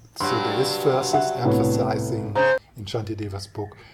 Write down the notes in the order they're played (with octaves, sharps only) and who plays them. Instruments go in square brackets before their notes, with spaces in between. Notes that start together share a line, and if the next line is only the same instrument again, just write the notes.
[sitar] G2 F#3 [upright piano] C6
[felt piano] E5 F#5
[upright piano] C2 B3 C#5 [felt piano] A2
[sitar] C#3 [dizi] C5 [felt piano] A#5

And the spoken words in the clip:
so there is verses emphasizing in Shantideva's book